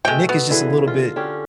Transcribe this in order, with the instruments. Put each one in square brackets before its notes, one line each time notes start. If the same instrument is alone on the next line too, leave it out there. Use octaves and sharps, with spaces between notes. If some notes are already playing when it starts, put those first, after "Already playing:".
[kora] B2 A3 [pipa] G#3 G5
[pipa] B3
[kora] D3 E3 G#4
F4
D3 C#4 G4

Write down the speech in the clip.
Nick is just a little bit